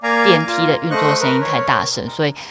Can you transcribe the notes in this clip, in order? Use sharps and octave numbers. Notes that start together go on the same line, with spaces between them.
A#3 D5 F5 G#5 A#5
F4
A3 C5 D#5 C#6 F#6
A#4 B4
C#5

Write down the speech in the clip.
电梯的运作声音太大声，所以